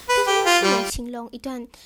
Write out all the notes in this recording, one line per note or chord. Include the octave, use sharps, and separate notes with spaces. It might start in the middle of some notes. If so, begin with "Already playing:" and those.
B4
G4
F4
G3